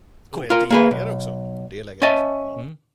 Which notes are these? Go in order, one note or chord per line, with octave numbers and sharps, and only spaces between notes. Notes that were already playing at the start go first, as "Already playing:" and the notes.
F4 A#4
A#3 G#4 B4
B1
C#4 D#5 E5 G#5 A5